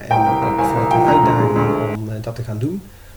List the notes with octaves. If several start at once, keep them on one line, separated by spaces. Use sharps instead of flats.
C2 G5
C2
C2
C2 G#5
C2
F3 G5
D2 A#5
D2
G#3
D2